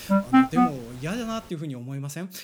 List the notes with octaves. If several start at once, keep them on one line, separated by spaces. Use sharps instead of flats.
G3
C4
B3